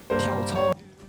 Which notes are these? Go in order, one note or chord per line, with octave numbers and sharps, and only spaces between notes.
G2 G3 A#3 C5
C#5